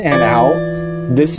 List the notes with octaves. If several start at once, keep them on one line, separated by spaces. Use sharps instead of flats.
E3 F4 D5 G#6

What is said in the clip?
and out, this